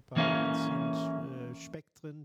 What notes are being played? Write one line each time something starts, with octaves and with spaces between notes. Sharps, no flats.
E3 A#3 C#4